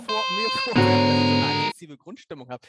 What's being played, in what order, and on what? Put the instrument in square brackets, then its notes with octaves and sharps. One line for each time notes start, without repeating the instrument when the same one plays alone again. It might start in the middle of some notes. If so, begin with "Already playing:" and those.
[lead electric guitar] C5
[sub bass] G#2 [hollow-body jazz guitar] D3 F#4 [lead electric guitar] G#3 A#4 [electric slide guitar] B3 C5 C#5